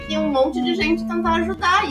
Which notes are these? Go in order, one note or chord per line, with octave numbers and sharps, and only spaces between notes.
G#3
B3
A3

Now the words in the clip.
que um monte de gente tentar ajudar.